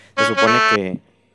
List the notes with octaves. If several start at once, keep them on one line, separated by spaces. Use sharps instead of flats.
C#4
C#4
A3